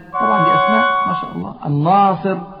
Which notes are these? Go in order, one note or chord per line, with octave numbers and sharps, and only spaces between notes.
C#5 F#5 C6 C#6